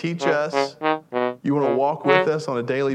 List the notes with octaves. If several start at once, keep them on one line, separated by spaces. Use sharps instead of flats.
C#3
C#3
D#3
B2
C#3
F#3